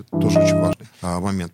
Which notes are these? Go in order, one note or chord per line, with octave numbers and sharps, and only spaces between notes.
G2 E3
D#5